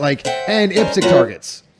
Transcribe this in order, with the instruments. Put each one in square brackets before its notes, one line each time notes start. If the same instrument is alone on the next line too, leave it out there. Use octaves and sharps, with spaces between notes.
[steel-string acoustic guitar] C5 E5 F#5 G5
G3 C#4 D#4 A#4 C5
F#3 C#4 D#4 F4 F#4 B4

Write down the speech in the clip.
Like and IPSC targets.